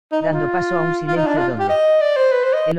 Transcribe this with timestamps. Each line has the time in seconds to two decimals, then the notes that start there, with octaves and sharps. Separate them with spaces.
0.12 D#4
0.22 D#4
0.33 F4
1.07 F4
1.16 D#4
1.27 D4
1.38 F4
1.59 G4
1.69 D#5
2.01 D5
2.16 C5
2.32 B4
2.44 C5
2.53 D#5